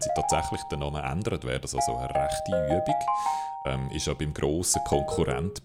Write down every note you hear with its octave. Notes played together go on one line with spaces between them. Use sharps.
D#5
F5
G5
G#5
G5 A#5
F5 G#5
D#5 G5
C5 D#5
D#5 G5
F5 G#5
G#5 C6
G5 A#5
F5 G#5
D#5 G5
A#4
G#4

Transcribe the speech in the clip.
sie tatsächlich den Namen ändern, wäre das also eine rechte Übung. Ähm, ist ja beim grossen Konkurrent